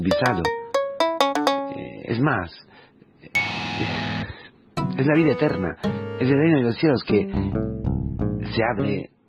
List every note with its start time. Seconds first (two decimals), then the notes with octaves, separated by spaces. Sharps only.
0.11 D5
0.26 F#3
0.45 A#4
0.74 C#5
1.00 E4
1.20 C#4
1.35 D3
1.47 C#4
3.35 E2 G#2 C#7
4.77 F#3 B3 C4 E4 B5
5.15 B3 G#5
5.84 G#2 G#3 A#3 C#4 A4
7.10 G3
7.34 C#2 G2
7.52 C2 A2
7.85 D1 C2
8.19 A#1 G#2
8.80 C#3